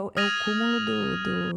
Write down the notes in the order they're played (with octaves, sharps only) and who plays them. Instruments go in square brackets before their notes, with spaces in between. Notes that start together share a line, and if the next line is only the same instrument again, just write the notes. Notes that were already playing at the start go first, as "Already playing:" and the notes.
[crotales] D#6 F6 G#6 A#6 D#7 F7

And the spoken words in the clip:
o, é o cúmulo do, do,